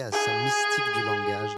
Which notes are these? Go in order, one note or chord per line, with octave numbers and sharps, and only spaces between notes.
G#4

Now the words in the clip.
à sa mystique du langage